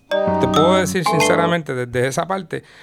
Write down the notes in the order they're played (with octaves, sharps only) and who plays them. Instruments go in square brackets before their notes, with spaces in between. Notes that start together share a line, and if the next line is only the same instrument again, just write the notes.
[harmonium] G3 D#4 [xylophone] D5
[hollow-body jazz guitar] F#2
[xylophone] D#6 E6
[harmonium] G2 A3 [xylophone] G#5 [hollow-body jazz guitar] C6
[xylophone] A5 C7 G7